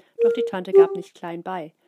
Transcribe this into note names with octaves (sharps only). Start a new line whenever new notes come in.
A#4
G4